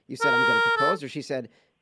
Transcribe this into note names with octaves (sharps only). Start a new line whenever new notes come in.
A#4
A4